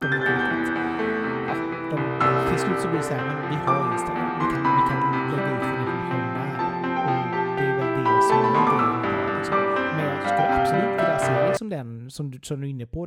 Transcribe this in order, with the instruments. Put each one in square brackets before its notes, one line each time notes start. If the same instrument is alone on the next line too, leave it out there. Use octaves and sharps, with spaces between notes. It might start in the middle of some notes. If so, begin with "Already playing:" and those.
[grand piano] C3 [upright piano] G6
[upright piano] A6
[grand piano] E2 [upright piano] G6
[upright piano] G6
[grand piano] E3
E2
A3
C3
E3
E3
C2
[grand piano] C2 [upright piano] E6
[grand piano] C3
C2
D3
C4
F3
[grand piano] F3 [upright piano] D6
[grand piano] F3
E2
[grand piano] E3 [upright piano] C6
[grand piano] C3 [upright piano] B5
[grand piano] C3 [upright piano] B5
[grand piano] C3
G3
C3
F3
C4
C3
[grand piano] F3 [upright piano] A5
[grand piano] C4
[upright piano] G5
[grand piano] F3
[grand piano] G4 [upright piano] A5
[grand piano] G4
E4
[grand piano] G4 [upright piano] B5
[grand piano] A3 [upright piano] A5
[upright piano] B5
[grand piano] B2 [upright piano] C6
[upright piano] D6
[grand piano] E3 [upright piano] E6
[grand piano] G2
G2
[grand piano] G3 [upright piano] D6
[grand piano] C4
G2
[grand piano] G3 [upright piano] F5
[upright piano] G5
[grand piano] C3 [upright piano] F5
[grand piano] G3
[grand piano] G3 [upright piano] E5
[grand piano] C2
[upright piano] D5